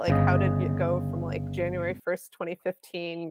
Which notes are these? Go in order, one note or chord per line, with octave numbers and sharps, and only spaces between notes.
G1 C#3 D#5